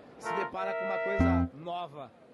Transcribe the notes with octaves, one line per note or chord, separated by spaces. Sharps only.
A3 F4 A#4
A#4 E5
F2 C4